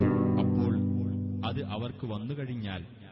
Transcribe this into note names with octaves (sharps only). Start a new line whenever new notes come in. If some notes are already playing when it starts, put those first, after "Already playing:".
G2 B2 D#3